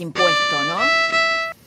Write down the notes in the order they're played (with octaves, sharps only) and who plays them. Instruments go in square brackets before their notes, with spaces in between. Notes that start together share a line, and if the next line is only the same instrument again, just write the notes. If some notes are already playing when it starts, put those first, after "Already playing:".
[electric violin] D5
E5
E5